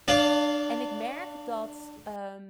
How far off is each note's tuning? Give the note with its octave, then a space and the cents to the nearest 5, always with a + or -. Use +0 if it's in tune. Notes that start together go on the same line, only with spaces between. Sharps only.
D4 +20 D5 -30 F5 +0